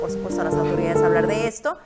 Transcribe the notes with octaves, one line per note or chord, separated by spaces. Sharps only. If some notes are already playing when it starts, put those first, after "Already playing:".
Already playing: A#4
G3
D4 F4 A#4
D3 A4
A3 E4 A#4
D3 A4
A3 E4 A#4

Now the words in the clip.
por supuesto, a las autoridades hablar de esto.